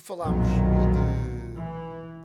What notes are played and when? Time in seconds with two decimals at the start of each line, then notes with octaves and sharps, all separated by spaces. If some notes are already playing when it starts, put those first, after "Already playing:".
0.21 B1 F2 A#2 D#3 F#3
1.54 E3